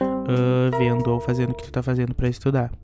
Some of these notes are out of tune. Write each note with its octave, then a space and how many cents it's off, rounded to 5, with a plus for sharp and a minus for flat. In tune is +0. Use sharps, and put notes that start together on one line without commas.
G3 +0 C4 +0
A#4 +0 E5 +20 A#5 +35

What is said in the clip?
uh, vendo ou fazendo o que tu tá fazendo para estudar.